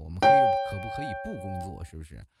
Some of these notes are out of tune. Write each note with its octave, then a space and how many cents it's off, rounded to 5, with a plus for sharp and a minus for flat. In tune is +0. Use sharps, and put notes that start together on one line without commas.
C#5 +0 G5 +0